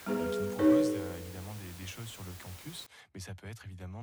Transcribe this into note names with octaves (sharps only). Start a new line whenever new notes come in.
G3 B3 G#4 B4
D#4 G4 A4 B4 C#5